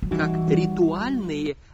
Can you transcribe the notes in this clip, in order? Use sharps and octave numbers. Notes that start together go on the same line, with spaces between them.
F#3
E3 G3 D#4 F#4
G3 D#4 F#4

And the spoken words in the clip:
как ритуальные,